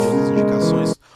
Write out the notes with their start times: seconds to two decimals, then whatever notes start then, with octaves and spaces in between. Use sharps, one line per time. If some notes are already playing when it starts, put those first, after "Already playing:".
Already playing: B2 G#3 A#4 C#5
0.12 C#3
0.36 G#3
0.61 E3